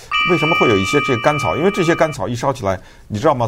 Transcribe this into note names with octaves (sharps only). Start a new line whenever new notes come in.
D6 D#6 A#6 D7 E7 F#7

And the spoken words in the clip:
为什么会有一些这干草？因为这些干草一烧起来，你知道吗？